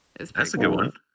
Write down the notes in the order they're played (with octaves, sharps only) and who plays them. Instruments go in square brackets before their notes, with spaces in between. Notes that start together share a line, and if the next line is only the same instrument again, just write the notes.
[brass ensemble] F#1 A#3 D#4 [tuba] B1